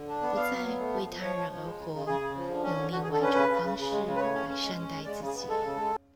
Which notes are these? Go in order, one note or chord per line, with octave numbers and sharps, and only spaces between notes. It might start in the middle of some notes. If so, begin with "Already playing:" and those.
Already playing: D3
D4
B3
B3 F5
F#3
B3
A3
F3
F3
F3 C#5
F3
F3
G#3
C#3
C#3
C#3 G#4
C#3
F3
D3
C#4
D3
D3 F#4
G#4
D3
A4
C#4 B4
C#3 B4
C#3
C#3
C#3
G#3
C#3
B4
A2 C#5
C#4
C#4
G#3
C#4
G#3
G#3 D5
C#3
G#4
B3
G#3 A4
C#3
G#3